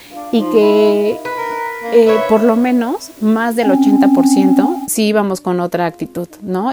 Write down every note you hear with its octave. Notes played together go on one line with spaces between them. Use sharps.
D4 F5
F3 D#4
E4
D#5
B4
A#4
A#3
B4 C#5 E5
C4 C#4